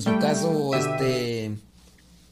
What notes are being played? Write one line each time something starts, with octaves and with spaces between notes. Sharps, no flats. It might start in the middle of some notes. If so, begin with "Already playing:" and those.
G3 A3 G5
B2 D3 G4 E5 B6 D#7